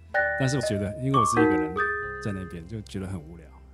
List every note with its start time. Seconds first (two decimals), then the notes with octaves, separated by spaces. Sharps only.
0.14 D5 G5 F#6 A6 A#6
0.63 D#5
1.14 C#6 D6
1.37 D#4 F#4 A#4 F#5 G6 B6
1.76 G#4 D#6 G6 A6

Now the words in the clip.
但是我觉得因为我是一个人在那边，就觉得很无聊。